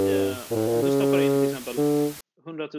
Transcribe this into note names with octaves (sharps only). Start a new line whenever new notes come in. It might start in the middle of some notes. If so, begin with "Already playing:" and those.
Already playing: G2
A#2
A2
A#2
C#3
D3